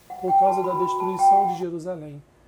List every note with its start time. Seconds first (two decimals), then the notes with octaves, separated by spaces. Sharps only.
0.10 F#5
0.28 G5
0.46 F#4 B4 A5
0.64 B5
0.82 B5
1.00 A5
1.19 G5
1.37 F#5